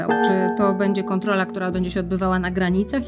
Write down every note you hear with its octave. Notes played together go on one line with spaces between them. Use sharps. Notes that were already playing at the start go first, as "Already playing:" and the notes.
A#3 G#4 F#5 A5 G6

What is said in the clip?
Czy to będzie kontrola, która będzie się odbywała na granicach?